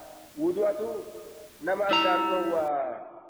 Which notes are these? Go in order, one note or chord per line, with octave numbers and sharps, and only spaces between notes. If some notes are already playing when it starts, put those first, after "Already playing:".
G3 E4 A#5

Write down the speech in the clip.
wudu'atu nama addaan dhoowwaa